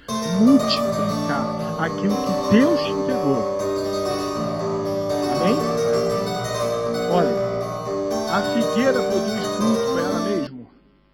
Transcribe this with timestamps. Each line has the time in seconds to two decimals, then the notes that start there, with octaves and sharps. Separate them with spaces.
0.09 A3 C5
0.22 A#4
0.35 A1
0.47 D5
0.59 A2 D#5
0.77 D5
0.84 A1
0.93 D#4
1.09 A3 D4
1.34 A1
1.60 D#3
1.85 G2
2.10 F#3 C4
2.26 D4
2.35 G2
2.43 C4
2.60 D#3 D4
2.84 G2
3.10 F#3
3.34 G2
3.59 G2 D#4
3.76 D#4
3.85 G3
3.93 D#4
4.05 D3 F#4
4.19 D#4
4.35 A1
4.60 G2
4.85 G3
5.10 D3 D#4
5.22 F#4
5.35 A1 F#4
5.47 G4
5.60 A#2 A4
5.77 A#4
5.85 A#1
5.93 G4
6.10 G3 A4
6.27 F#5
6.35 A#1
6.44 D#5
6.54 C5
6.60 A#2 D5
6.86 A#1
6.94 F#5
7.11 G3
7.36 A#1
7.61 D#3
7.86 G2
8.11 A3 G5
8.27 F#5
8.36 G2
8.44 F#5
8.60 D#3 D#5
8.78 G5
8.86 G2
8.94 F#5
9.10 A3 G5
9.28 F#5
9.36 G2
9.44 D#5
9.61 A2 C5
9.74 A#4
9.86 C4
9.98 D4
10.10 A3